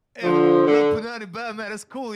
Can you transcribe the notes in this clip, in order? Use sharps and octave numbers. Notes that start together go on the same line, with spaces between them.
D3 F3
D3